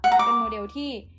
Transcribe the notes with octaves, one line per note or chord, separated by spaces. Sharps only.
F#5
A#5
D6